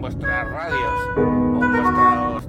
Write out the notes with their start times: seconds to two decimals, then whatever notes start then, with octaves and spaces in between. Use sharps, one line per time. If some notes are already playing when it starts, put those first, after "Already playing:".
Already playing: D#3 C#4
0.24 C#5
0.71 B4
1.16 D#3 G#3 B3
1.61 B4
1.73 A#4
1.84 F#4
1.96 F#4